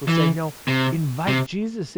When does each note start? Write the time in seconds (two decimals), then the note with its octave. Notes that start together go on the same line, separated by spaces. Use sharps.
0.08 E3
0.68 C3
1.28 C3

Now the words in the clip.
were saying, no, invite Jesus